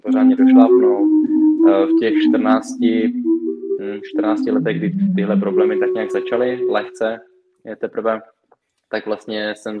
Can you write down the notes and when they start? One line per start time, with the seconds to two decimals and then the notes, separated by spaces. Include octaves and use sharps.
0.07 C4
0.38 C4
0.68 F#4
0.98 D#4
1.23 C4
1.27 D#4
1.58 E4
1.88 E4
2.11 D#4
2.24 B3
2.33 C4
2.79 B3
3.01 B3
3.24 E4
3.47 G4
3.69 G4
4.13 D#4
4.37 C4
4.59 E3
4.82 F#3
4.95 G3
5.04 F#3
5.26 G3
5.50 F#4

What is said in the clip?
pořádně došlápnout. V těch 14, 14 hm, letech, kdy tyhle problémy tak nějak začaly, lehce je teprve, tak vlastně jsem